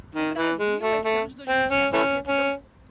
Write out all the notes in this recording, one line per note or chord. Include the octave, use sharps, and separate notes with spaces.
D#3
E3
G#3
A3
A3
C4
C#4
E3 A3 C#4
C#4